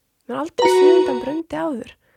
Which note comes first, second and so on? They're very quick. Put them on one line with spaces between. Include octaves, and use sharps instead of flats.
B4 A#5 F#4